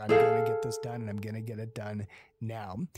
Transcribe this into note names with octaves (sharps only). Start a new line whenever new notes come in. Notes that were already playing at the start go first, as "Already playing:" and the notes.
G#4 A4 F5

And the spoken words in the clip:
I'm going to get this done and I'm going to get it done now.